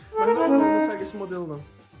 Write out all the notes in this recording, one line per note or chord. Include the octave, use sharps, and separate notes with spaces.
A4
A#4
E4
C#4
D#4